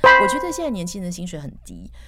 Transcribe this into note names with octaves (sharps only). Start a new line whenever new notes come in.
C5 B5